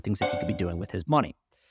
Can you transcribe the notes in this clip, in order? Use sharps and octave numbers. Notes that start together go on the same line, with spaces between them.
D4 C5 F#5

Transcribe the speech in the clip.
things that he could be doing with his money.